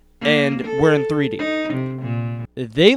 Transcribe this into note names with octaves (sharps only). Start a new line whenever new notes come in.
A#3
A4
D#4
C3
A#2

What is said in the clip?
and we're in 3D. They